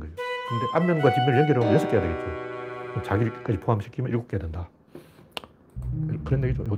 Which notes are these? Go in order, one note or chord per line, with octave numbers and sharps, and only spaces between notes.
B4
C6
E5
F#5
F#5
B2 D#4 G4 D5 F#5
B1
D#3
D2
A#1
C#2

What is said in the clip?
거예요. 근데 앞면과 뒷면을 연결하면 여섯 개가 되겠죠. 자기까지 포함시키면 일곱 개가 된다. 그런 얘기죠. 이거